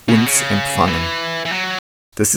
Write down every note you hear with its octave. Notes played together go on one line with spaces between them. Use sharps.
C#3
B2
C#3
E3
E3
F#3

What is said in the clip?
uns empfangen. Das